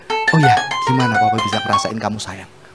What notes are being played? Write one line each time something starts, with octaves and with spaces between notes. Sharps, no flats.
A4
A5
F#5
G#5
C6
A#4
B4
F#5
C6
G5
C#6